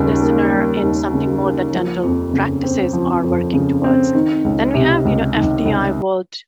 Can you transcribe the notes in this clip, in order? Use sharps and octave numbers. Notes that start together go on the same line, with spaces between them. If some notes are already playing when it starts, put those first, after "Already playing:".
Already playing: D#2 C#3 G3
A#3
G3
D#2
C#3
A#3
F3
F2
C#3
C4
F3
F2
C#3
C4
D#3
C#2
C3
C#2
D#3
C#2